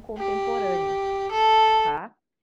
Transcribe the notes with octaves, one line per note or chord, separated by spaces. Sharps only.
G4
A4